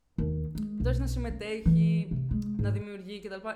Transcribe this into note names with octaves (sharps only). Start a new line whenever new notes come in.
D#2
G#3
B1
C#4
E3
C3
G#3
G#2